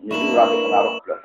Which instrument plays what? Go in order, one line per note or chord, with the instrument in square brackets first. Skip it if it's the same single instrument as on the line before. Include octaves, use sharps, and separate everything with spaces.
[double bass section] A#3 [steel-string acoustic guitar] D4 A#4 B4 [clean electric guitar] E4 [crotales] C#6 E7 F#7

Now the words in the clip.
Ini gue rantai pengaruh belas.